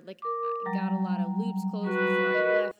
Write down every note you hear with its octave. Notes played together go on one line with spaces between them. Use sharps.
A#4 D6
F#3 G3 A#5
F#4 B4
A#4 D#5